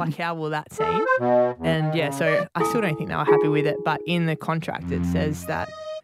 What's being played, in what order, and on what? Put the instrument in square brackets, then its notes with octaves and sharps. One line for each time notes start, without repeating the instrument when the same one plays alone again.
[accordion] A4
C5
B2
E2
D#3
C#3
D5
[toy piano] E4 A4 G#5 D#6
D#4 F4 G#4 G#5
[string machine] F2
D#5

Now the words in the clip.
like, how will that seem? And yeah, so I still don't think they were happy with it. But in the contract, it says that